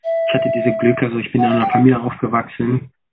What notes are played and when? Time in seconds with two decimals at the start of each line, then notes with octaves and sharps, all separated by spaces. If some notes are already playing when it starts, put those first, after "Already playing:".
0.04 E5
1.38 F#5
1.49 E5
1.60 G5
1.71 F#5